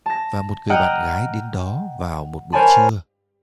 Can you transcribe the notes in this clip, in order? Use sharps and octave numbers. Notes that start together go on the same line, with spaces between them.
A5 A#6
D#5 F#5 G5 A#5 F6
A#4 C5 C#5 G#5 A5 B5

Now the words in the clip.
và một người bạn gái đến đó vào một buổi trưa